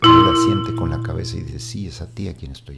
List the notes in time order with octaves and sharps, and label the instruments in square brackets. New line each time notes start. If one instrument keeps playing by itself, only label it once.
[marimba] A#2 E4 C6